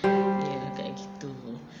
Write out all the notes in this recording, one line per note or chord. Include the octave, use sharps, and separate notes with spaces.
G3 C5